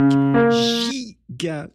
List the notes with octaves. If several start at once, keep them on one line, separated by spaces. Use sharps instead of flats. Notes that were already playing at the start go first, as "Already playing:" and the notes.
Already playing: C#3
A#3